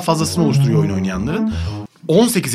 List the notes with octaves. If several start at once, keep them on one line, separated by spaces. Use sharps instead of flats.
G#3
F#2
A3
C#3
D#3
G2
D2
A3
E2
G#2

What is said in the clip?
fazlasını oluşturuyor oyun oynayanların. 18